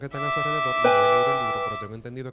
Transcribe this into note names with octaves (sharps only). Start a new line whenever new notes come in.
E5 D6
B4 G5 G#5